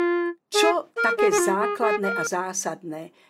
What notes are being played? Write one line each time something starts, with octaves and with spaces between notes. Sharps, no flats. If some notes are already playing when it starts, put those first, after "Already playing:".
Already playing: F4
G#4
A#4
G#4
G#4
F4
G#4
G#4
A#4